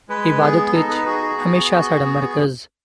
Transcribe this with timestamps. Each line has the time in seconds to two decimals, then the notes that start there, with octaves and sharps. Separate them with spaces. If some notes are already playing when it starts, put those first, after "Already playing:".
0.09 G#3 B4
0.41 B3 G#4
0.73 D#4 A4
0.90 B4
1.06 F#4 G#4
1.22 G#4
1.38 B3
1.71 F#4
2.03 B3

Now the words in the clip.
ਇਬਾਦਤ ਵਿੱਚ ਹਮੇਸ਼ਾ ਸਾਡਾ ਮਰਕਜ਼